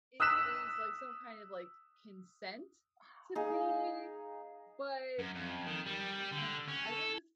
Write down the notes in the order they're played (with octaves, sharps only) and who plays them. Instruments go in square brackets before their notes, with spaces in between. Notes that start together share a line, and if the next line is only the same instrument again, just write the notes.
[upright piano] D#6 E6 F#6 B6 E7
[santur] D#4 G#4 F5
[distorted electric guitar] F#2
F2
D#3
G3
D3
C#4
A4